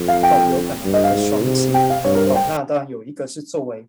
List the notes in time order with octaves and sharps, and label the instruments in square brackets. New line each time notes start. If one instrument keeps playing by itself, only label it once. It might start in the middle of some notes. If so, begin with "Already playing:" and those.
Already playing: [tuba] F2
[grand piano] F5
G5
[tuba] G2
[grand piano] D#5
F5
[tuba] G#2
C3
[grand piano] G5
F5
[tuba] G2 [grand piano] C#5
[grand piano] A#4
C5
G5